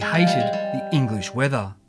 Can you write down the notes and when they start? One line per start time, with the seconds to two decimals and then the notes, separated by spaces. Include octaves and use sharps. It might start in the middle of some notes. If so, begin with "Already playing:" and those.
0.01 G#3
0.14 F3
0.27 G3
0.40 G#3
0.53 G3